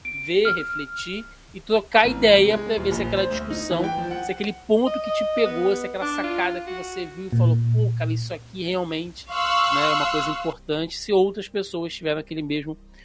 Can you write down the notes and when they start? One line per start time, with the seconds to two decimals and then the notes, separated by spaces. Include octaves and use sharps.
0.05 D7
0.45 F6
2.04 A1
2.36 C3
2.51 G#3
2.77 D#1
2.92 A#1
3.17 C5
3.31 D2
3.50 D#4
3.71 E3
3.84 G5
3.98 F3
4.11 F#5
4.86 D#5
5.04 D#5
5.46 B3
6.01 D4
6.24 F4
6.67 F#4
7.32 A#2
9.30 F5 C6 C#6 E6 F#6